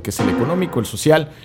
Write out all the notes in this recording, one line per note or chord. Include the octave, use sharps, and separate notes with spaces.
C#3 F3 B3 C4 A#4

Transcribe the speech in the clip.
que es el económico, el social